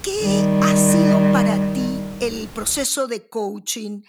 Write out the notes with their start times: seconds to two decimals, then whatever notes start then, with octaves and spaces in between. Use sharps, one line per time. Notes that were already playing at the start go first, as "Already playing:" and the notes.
0.22 D#3 G3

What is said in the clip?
¿Qué ha sido para ti el proceso de coaching?